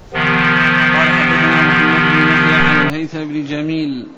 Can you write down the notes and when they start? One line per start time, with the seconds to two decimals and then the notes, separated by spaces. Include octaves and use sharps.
0.13 C3 D#3 F3 B3